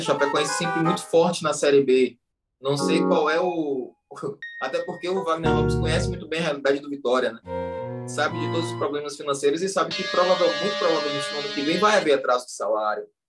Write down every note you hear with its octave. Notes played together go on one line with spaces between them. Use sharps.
A4
A4 A#5
G4 C#5
B4 C5 G#5
G4 B4 G5
C4 G#4 A4 D#5
F#3 C#4 D#4 F#4 G#4 A#4
G#5
A#6
B4
C2 A#2 D#3 F#4 A#4 F6
F2 A#4 C5
B2
A#2 F3 B5
G#3 D5